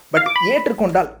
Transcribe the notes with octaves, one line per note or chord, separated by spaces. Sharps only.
F5
D6
B5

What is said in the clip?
பட் ஏற்றுக்கொண்டால்